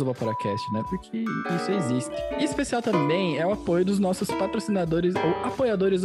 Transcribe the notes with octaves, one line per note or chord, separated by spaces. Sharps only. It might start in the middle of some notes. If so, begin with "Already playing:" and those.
B5
D6 E6 F#6 G6 C#7
A#3 D4 G#4 C#5 F#5 G5
A#4 D#6 B6
D#4 E4 D5 D6
F4 D5 E5
C4 C#4 G#4 A4 D#5 A5
D4 F4 B4 D#5
E4 A#4
G#2 G3 A#3 G#4 C#5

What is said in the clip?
do Vaporacast, né? Porque isso existe. E especial também é o apoio dos nossos patrocinadores ou apoiadores